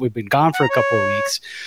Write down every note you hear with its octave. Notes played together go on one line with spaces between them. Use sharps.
F#5
A#5
C#5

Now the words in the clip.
We've been gone for a couple of weeks.